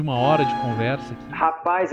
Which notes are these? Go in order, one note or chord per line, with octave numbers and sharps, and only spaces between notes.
A#2 G#5
D3
C3
C3
C3
A#2 D3